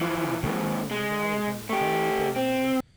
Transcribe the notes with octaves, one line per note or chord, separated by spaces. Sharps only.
E3 F3
D#2 G#2
G#3
A3 G4
C4